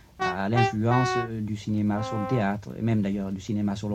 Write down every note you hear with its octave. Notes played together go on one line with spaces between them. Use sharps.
F#4
G4
F#4
C4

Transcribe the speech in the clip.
à l'influence euh, du cinéma sur le théâtre, et même d'ailleurs du cinéma sur le